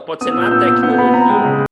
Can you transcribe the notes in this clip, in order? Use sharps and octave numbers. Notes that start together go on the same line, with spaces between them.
B3 D#6
E6
A#2 G6
B3 E6
A#2 E6
B3 G6
B3 B5
B3 A#5
G#3 G5
C#3